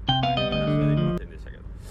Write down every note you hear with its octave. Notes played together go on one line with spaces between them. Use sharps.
C3 G5
B3 F5
G3 D#5
D2 D#5
D3
D2
F3